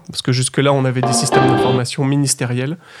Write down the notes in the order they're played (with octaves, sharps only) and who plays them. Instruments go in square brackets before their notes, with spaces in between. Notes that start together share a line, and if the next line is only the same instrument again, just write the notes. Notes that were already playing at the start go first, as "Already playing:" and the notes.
[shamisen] A#3
[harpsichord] C2 G#2 E4 [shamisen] D4 G4
[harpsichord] G3 A#3 C4